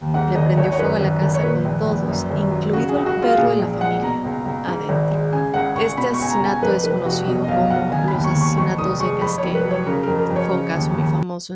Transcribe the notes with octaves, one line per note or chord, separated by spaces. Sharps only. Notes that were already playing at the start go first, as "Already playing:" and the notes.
Already playing: D#2
G#2 F#5
G#1 D#5
G#1 C#5
C#5
F#2 B4
G#1
G#1
C#5
A#2 B4
A#1
A#1
F#2
G#1
F#3
C#3 F#4
G#4
C#2
F#4
G#3
F4
A#2 G#4
A#1
G#3 F#5
B2 A#5
C#2
C#2
G#2
G#1
G#3
C#3 G#5
C#2 F#5
C#2 C#6
B2 B5
C#6
C#2 G#5
A#5
C#2
G#5
F2 B4
F1 B4
F1 F#4
B2 D#5
D#5
B1 F5
B1 F#5
D#3 G#5
B5
D#2
C#6
D#2
C#6
F2 C#6
F1 D#6
G#3 C#6
F2 B5
C#5
F1
B4
F#3
C#5
C#3 A#4
F2 A#4
A#4
F2
C#5
C#3
D#2
D#2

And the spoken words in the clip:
le prendió fuego a la casa con todos, incluido el perro de la familia, adentro. Este asesinato es conocido como los asesinatos de Cascade. Fue un caso muy famoso